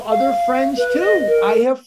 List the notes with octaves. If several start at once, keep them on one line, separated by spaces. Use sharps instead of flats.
F5
B4
D#5
A#4